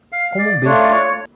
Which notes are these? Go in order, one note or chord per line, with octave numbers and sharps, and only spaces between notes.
F5
D5
A3 D4 F4 C#5
D5
C#5